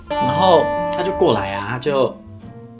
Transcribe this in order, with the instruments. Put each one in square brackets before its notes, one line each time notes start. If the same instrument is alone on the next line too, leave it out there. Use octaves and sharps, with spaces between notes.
[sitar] D4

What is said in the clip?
然后他就过来啊，他就